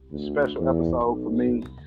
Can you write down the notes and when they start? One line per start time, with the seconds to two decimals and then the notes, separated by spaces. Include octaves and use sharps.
0.11 D2
0.59 E2
1.07 B1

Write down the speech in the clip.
special episode for me.